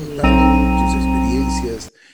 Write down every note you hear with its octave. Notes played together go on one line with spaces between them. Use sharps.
B1 C4 A#5 D#7